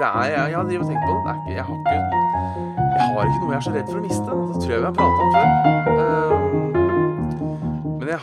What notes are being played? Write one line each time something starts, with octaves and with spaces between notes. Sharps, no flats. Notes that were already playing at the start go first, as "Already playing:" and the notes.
Already playing: B5
G#2
D#3
G#2
D#3
G#5
F#2 A#5
D#3
F#2
D#3
F5
F#2 F#5
F3 A#5
F#2 G#5
F3
C#2 F#5
F#5
B2 G#5
C#2 A#5
B2
G#2
F3
G#2
F3
F2
F3
F2 B5
F3 A#5
F5
D#2 F#5
D#3 F5
D#2 A#4
D#3
F#2 G#4
D#3
F#2 F4
F4
D#3
D#2
D#3
D#2
D#3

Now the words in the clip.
det er Jeg, jeg har tenkt på det. det ikke, jeg, har ikke, jeg har ikke noe jeg er så redd for å miste. Det tror jeg vi har prata om før. Um, men jeg